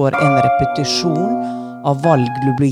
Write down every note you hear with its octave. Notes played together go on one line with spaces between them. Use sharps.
C#5 F5 D6
B2
G#5